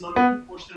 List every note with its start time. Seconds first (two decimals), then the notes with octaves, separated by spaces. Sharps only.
0.16 B3